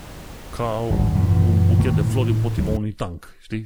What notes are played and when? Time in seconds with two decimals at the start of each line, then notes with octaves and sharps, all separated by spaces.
0.90 G#1 D2 G3
1.14 F#2 A#2 E3
1.78 A#1 D#3 A3 A#3
1.94 A2
2.58 D2 F#3